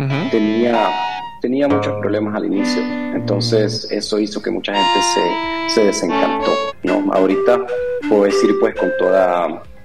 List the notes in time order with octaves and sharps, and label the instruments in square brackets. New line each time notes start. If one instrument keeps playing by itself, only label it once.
[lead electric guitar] A3 E4
[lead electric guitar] C#4 [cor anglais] F#5 [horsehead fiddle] A#5
[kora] G#2
[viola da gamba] B3 D4
A#2
[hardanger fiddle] F4 A#5
E4
A3 C#4
C#5
[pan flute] D4
D4
G4
B4
D4
G4
C5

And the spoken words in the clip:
tenía, tenía muchos problemas al inicio. Entonces eso hizo que mucha gente se, se desencantó. ¿no? Ahorita puedo decir pues con toda